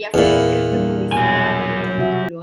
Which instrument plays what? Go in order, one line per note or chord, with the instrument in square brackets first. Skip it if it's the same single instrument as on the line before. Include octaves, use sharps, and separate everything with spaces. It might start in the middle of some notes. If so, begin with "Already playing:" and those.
[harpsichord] E2 A#2 [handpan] A#3 C4 E4
[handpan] G3 A#3 D4
[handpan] B2 A#4 [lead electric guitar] F#3 G#5
[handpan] C3 F#4 E5